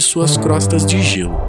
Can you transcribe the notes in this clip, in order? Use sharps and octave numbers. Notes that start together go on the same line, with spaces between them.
D3
A2
G2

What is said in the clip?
suas crostas de gelo.